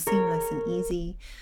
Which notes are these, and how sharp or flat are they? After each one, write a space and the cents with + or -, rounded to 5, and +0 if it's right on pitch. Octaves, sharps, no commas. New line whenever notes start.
A#4 -15 C#5 -5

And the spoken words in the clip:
seamless and easy.